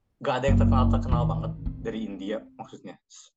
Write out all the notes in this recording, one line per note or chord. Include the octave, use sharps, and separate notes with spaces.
F#1
A1 D#3
C4